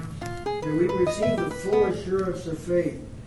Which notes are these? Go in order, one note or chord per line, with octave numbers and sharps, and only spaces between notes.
F4
G#4
B4
B4
D#5
E5
G4
B4
B3